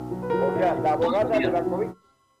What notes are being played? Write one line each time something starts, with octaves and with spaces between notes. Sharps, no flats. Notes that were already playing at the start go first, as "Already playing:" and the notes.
Already playing: B1 B2
F#3
B4
A#4
F#3
G#4
F#4
B2 E4
B2
B1
B1
E4
B1 F#4
F#3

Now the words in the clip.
O sea, la abogada de Bakovic.